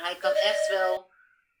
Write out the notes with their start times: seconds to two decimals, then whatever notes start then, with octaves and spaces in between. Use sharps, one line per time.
0.23 D5
0.35 D#5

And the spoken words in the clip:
Hij kan echt wel.